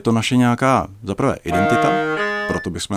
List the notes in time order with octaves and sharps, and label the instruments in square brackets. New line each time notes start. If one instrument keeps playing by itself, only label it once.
[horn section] D#3 [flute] F5
[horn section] G#3 [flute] A6